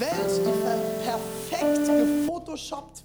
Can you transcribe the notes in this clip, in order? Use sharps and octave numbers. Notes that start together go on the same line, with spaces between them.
F3
G3
A3
D4
D4